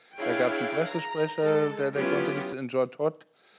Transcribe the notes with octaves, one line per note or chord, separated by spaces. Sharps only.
D4 E4 G#4 C#5 F5 G5
A#5
G#3 A4
F#3 B3 C#4 E4 F4 G4